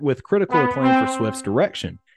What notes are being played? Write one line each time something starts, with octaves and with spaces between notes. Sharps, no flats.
B3
C4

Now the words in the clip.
with critical acclaim for Swift's direction.